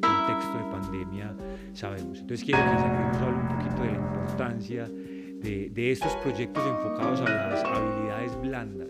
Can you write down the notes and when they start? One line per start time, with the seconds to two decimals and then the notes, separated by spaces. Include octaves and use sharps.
0.03 E4 A#4 E5
2.53 F1 A#1 F#4 A#5 G#6 D#7
6.01 A#4 B4 C#5 G#5 A5
6.55 D#4 D#5 C#6 D6
7.00 C3 F3 C#4 D6
7.26 E4 F6 F#6 A#6 D#7
7.51 E4 G4 D5
7.64 C4 C#6 E7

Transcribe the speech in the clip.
contexto de pandemia sabemos. Entonces quiero que Isacris nos hable un poquito de la importancia de, estos proyectos enfocados a las habilidades blandas